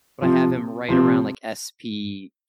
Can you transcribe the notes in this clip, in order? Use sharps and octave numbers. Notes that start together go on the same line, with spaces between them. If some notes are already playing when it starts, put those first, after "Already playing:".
C3 F3 C4
C3 F3 C4